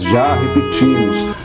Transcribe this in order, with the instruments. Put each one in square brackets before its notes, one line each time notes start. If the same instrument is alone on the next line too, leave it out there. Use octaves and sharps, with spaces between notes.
[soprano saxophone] E4
F#4
[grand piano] F#2 [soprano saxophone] G#4
[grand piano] F#2
E3
G#3